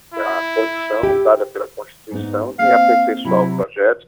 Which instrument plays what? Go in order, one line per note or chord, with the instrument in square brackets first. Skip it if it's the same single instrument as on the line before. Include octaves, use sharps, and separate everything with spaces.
[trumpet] E4
[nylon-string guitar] G4
G#2 B3 D#4
[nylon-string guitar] A#3 C4 [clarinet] F5
[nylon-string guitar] C3 F#3 F#4 [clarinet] E4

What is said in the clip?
a condição dada pela Constituição de aperfeiçoar o projeto,